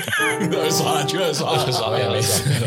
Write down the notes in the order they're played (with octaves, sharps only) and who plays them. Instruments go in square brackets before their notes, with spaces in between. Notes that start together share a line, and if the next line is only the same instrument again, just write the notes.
[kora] D#3 [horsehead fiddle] A4
[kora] C3
D#3
[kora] D#3 [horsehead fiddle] G4
[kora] F#3
G3
F#3
[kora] F#3 [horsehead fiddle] F#4
[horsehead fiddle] G4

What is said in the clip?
二刷了，去二刷，二刷也没刷。